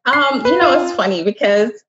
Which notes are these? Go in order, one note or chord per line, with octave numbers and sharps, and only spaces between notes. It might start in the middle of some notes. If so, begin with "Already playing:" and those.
C7
B4
F4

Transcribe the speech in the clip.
Um, you know, it's funny because